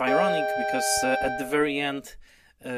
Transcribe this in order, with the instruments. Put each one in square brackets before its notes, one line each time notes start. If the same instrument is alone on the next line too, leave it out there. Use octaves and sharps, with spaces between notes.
[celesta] G#4 D#5 [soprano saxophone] G5